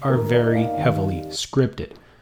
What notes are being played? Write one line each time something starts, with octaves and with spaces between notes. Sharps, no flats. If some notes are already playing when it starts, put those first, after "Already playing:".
D#2 D#3 A#3 A#4
D5
D#5
F5
D#2 D#3 G3 C4